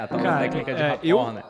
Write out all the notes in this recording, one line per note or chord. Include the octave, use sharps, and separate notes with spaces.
D#3 F#3 C4 F4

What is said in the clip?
A tal cara, técnica de é, rapport, eu, né?